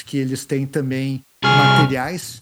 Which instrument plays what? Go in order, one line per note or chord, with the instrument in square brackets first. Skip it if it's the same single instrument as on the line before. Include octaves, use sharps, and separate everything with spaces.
[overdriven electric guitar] C2 G#4 [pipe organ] C#6 F6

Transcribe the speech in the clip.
que eles têm também materiais